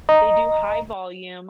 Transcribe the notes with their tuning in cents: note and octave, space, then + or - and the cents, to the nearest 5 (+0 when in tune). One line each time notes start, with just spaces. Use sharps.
D#5 +0 A#5 +0